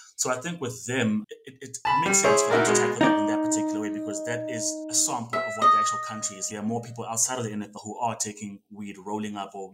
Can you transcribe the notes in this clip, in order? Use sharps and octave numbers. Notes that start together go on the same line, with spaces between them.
A5 B5
G3
E4 G#4 C5 C#5
D#4 E4 F#4 A#4 D5
B2 G#3
D#4 D5
E5
D#5